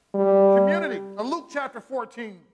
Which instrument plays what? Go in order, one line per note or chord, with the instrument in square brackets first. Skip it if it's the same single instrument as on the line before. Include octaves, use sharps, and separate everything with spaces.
[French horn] G3